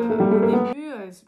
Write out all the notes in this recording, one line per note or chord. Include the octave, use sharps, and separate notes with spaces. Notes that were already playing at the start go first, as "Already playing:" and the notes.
Already playing: A#3
A3
G3
A3
A#3
B3